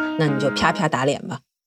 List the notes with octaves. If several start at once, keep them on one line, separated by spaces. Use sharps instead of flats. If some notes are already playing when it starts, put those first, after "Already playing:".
Already playing: D#4 F6
G#3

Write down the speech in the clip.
那你就啪啪打脸吧。